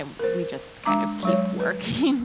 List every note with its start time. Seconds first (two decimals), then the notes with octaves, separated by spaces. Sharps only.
0.19 A#4 C5
0.85 G#3 D4 A#5 D6
1.23 F#3 G#3 C#5
1.60 B4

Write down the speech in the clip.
and we just kind of keep working